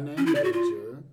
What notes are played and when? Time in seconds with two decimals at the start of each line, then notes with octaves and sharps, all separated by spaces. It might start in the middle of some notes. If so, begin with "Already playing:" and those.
0.18 C#4
0.26 E4
0.35 D5
0.44 F#4
0.53 F4